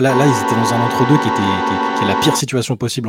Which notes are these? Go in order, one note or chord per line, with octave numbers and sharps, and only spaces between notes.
A3 A#3 C#4 F#4 G4 B4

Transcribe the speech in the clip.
Là, là ils étaient dans un entre-deux qui, était, qui, est la pire situation possible